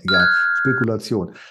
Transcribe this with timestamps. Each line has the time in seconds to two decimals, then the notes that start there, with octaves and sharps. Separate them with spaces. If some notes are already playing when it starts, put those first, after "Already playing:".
0.08 F6
0.14 G#6
0.20 F#6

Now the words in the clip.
Egal. Spekulation.